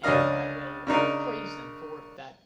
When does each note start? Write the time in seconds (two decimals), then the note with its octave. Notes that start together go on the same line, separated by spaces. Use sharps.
0.03 C#2 C#4 D4 D#5 F5
0.87 C#3 D4 D#4 A#4